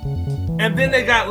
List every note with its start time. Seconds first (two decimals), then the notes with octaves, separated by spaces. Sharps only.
0.05 C#3
0.16 F2
0.27 C#3
0.38 F#2
0.48 E3